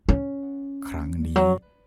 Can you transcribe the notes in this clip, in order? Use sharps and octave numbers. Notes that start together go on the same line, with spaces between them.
C#4
E3
F#3